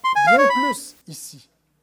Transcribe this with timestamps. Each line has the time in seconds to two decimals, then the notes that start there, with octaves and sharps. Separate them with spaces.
0.04 C6
0.16 G#5
0.27 F5
0.38 C#5
0.50 B5